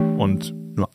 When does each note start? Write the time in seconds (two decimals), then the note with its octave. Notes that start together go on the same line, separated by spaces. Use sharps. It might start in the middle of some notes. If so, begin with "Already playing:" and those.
Already playing: E3 A3 D4 G4